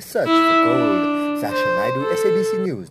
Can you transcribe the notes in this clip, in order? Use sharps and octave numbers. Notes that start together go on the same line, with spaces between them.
E4
D4
C5
A4